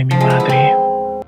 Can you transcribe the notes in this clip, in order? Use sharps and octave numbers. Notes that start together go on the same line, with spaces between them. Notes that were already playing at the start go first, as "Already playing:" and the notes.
F3
G#3
B3
E4
C4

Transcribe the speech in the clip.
y mi madre.